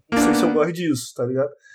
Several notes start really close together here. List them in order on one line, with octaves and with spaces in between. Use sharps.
A#3 D4 B3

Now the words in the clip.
Não sei se eu gosto disso, tá ligado?